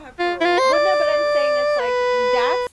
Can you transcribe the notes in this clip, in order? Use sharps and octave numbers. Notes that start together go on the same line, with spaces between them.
F4
E4
F4
C5
D5
B4